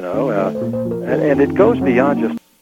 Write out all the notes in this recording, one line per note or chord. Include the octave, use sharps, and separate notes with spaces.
D#3 C#4
A3 C5
C5
A#2
C5
F3
A#4
D#3 A4
F#4
F2
F4
C3
D#4
F#3 C#4
D#4
A#3
D#4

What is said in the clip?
know. Uh, and, and it goes beyond just